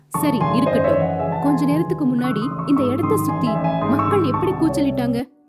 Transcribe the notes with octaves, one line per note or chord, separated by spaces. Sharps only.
G#1 A5 C#6
G#1 G#5 C6
F#2 C5 D#5
C#5 E5
E3
D#5 F#5
E1 E5 G#5
F#5 A5
E3 G#5 C6
G#5 C6
D#2
C#3
F#6
A1 C#6 E6
C6 D#6
A1
C#6 E6
G#2 C#6 E6
D#3 C6 D#6
A1 G#5 C6
E5 G#5
A1
E5 G#5
G#2 C6 D#6
C#6 E6
D#3
C2 A5 C#6
F#5 A5
C2
C#5
C3